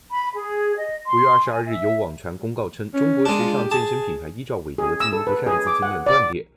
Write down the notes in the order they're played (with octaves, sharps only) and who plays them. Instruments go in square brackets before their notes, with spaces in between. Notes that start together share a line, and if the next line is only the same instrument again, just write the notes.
[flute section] B5
G#4
D#5
C6
G#5
E5
[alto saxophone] C#4
[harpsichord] G#3 D4
[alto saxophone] F4
G4
[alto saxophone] G#4 [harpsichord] A5
[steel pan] G#4
E6
A4
B4
G#4
D6
F#5
D5